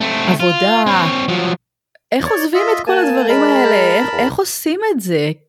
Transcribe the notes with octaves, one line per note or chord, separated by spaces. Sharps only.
A3 C4
F4
C4 C#5
F3 F#3
C#5 D5
F4 D#5 E5
A#3 G#5 A5
G#3 A#4 A5 B5
E2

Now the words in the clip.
עבודה. איך עוזבים את כל הדברים האלה? איך, איך עושים את זה?